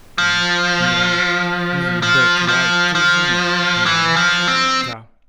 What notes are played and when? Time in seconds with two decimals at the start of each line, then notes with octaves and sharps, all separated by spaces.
0.18 F3
2.03 F3
2.48 F3
2.95 F3
3.86 E3
4.16 F3
4.48 C4